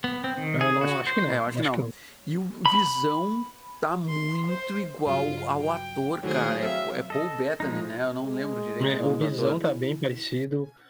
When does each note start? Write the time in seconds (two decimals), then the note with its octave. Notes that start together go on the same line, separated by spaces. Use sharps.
0.04 B3
0.24 C4
0.38 D#3
0.61 G#4
0.81 F#4
1.07 C5
2.66 B5
4.09 C6
4.47 C5
5.06 G2 C#3 F#3 F4
5.61 G5
6.23 D#3 F#3 A3 E4 F#4 G#4 C5 C#5
6.63 F#3 C4 E5 F5 E6 F6
7.10 A4 D#5
7.60 F3 G#3 D#4
8.22 G#3
8.99 E4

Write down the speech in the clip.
Eu não, acho, que não. É, eu acho que não. E o Visão tá muito igual ao ator, cara. É, é Paul Bettany, né? Eu não lembro direito. É, o Visão tá bem parecido.